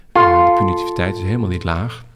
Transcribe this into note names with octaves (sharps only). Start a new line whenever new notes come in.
F4 A4 C6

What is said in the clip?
de punitiviteit is helemaal niet laag.